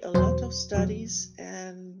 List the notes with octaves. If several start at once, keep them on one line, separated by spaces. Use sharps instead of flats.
E2 B2 F#3 C5
E2 B2 F#3